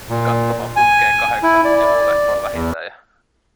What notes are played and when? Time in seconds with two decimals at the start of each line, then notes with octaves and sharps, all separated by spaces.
0.09 A#2
0.76 G#5
1.43 E4
1.65 D5
2.54 E2